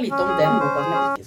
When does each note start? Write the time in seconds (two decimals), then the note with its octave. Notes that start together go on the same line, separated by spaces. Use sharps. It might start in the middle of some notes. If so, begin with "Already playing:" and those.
0.11 C#4
0.27 G#4
0.43 C#4
0.60 C5
0.77 G#4
0.93 C#4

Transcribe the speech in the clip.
litt om den boka som jeg ikke